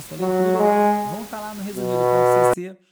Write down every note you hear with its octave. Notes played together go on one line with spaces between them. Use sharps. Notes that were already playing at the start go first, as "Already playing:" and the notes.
F#3
G#3
B2